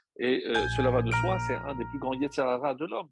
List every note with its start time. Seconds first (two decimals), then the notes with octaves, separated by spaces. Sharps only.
0.55 A#1 G#5 G6
1.11 A#5 F6 D7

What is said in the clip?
Et euh, cela va de soi, c'est un des plus grands yetzerara de l'homme.